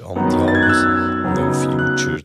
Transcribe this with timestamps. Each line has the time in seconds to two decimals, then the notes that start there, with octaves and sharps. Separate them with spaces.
0.16 F#2 D#3 F#3 B3 D#4
0.48 A6
0.55 G#6
0.63 F#6
0.69 E6
1.24 C#3 F#3 B3 D#4
1.79 F#6